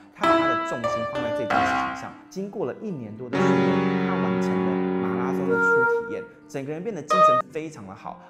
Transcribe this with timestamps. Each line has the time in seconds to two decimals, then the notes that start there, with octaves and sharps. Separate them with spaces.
0.24 E4
0.84 D5
1.15 D4
1.50 C2
3.33 F#2 C#3 F#3 G3
5.47 A#4
7.10 D#5